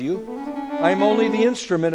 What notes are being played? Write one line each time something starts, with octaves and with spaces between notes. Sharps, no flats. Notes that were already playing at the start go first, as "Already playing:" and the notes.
A3
B3
C#4
D4
C#4
D4
C#4
C#4
B3
A3
B3